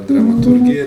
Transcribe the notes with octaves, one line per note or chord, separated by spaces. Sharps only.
C#4
A3
A#3
B3
B3